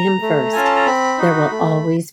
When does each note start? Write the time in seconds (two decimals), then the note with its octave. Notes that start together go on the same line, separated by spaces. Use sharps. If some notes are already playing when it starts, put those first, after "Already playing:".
Already playing: A#5
0.22 A3
0.52 C#4 F4 A4 G#5
0.64 A5
0.75 A#5
0.87 C4 B5
1.18 D#4 F#4
1.51 A3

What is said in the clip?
Him first, there will always